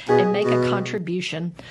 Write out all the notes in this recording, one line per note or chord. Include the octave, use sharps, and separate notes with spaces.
B2 G#4
B2